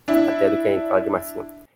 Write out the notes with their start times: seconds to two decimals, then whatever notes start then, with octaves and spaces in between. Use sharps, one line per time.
0.08 D4 E4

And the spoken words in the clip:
até do que a entrada de Marcinho.